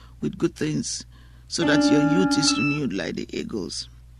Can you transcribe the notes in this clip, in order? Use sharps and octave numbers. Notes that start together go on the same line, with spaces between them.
C#4 D4
E6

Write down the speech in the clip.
with good things, so that your youth is renewed like the eagles.